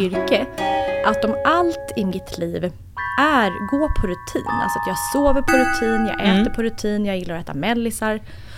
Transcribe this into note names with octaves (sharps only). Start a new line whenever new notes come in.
C#4 E4 F#4
C#4 D#4 G4
G#4
B5 C#6 G6 A6 B6
G#5 A#5 C6 D6 D#6 A6
E4 G5 D#6 F#6 G#6 C#7